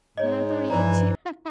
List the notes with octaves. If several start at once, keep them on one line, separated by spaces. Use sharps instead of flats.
G#2 C#5 D#5
G2 E3 F3 D5 A#5